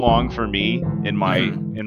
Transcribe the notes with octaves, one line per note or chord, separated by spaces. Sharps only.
A1 D3 E3
B1 B2
F3
G#2 D3 E3